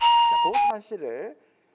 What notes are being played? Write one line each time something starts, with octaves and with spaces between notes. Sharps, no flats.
A#5
G#5